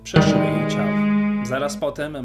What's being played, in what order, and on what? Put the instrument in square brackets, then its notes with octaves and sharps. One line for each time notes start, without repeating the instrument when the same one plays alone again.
[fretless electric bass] D#3 G3 [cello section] G#3